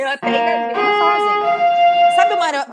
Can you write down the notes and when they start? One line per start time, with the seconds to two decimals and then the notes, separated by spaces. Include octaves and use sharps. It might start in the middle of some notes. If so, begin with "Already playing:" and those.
0.22 A#3
0.74 G#4
1.43 F5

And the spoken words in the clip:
Eu até engasguei. Não fazem. Sabe, o, Mara...